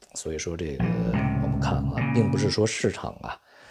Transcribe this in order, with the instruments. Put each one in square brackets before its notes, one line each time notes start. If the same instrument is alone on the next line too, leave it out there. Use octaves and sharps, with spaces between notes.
[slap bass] A#1 E3
C#2 A2 C3
A#2 C#3